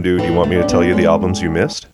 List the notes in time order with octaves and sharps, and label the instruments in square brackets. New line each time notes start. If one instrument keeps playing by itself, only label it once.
[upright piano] A2 [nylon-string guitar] E3
[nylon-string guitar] A3
[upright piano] D4
[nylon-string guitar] C#4
B3
[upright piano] G#3 [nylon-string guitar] C#4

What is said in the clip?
do? Do you want me to tell you the albums you missed?